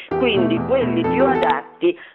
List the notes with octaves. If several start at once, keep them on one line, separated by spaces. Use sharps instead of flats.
E2 G4
B2 A3
E2
B2 A3
F2 A4
G4
E3 B3
A4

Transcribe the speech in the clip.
quindi quelli più adatti